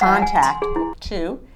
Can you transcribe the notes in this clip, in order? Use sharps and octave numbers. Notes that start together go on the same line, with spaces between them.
F#5
G#5
C6
G#4
E4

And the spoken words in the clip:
Contact, book two.